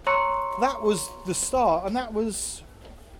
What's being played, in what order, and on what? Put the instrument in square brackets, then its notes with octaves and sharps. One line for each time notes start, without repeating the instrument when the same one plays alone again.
[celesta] C#5 A#5 C6 C#6 E6 C#7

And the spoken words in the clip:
that was the start, and that was,